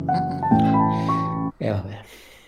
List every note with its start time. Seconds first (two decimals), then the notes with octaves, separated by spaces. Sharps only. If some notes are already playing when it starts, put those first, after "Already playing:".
Already playing: F#1 F#2 C#3 E3
0.09 F#5
0.43 A5
0.51 A1 A2 E3 A3 C#4 G5
0.74 B5
0.80 A5
1.09 C#6